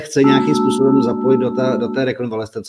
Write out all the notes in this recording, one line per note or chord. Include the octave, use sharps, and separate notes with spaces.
G#3 A#3 D4 F#4 A5 E6